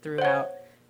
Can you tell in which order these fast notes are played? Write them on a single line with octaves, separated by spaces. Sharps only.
C5 F#5 C#5